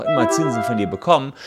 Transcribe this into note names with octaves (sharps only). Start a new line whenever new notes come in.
E5
E4
G4
E5
F5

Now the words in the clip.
immer Zinsen von dir bekommen.